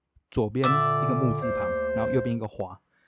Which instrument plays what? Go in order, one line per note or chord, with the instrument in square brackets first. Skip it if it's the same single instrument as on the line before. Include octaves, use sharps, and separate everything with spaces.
[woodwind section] A#2 D3 [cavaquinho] D5 E5
[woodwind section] D#2 A3 C5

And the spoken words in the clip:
左边一个木字旁，然后右边一个华。